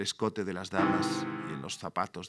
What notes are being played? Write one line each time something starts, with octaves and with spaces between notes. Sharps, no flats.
G#2 C3 D#3 E3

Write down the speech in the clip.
escote de las damas y en los zapatos